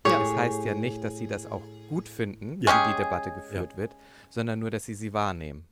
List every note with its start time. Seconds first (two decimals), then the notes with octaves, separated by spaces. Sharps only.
0.05 A2 G4 G#4 C#5
2.67 G#3 C#4 G4 G#4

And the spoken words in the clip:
Ja. Es heißt ja nicht, dass sie das auch gut finden, ja. wie die Debatte geführt ja. wird, sondern nur, dass sie sie wahrnehmen.